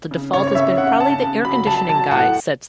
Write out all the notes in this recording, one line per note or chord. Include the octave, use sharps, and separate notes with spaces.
C#3
C#3 C#5
C#5
C#3 E5
C#3 F#5
C#3 A5
C#3
F#3 B5
F#3 A5
F#3 A5
A2 F#5